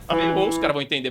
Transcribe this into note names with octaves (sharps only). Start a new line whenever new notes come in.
E3